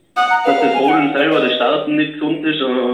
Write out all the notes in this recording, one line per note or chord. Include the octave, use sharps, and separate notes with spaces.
F#5 D#6
A#5
B4 F5
A#4
G#5
G#5
F#5
D5
B4 D#5
A#4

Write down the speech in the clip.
dass das Rodeln selber, das Starten nicht gesund ist äh,